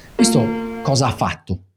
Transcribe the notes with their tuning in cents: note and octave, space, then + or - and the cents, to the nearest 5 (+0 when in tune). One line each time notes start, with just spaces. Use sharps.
A#3 -40 F4 +0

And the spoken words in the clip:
Questo cosa ha fatto?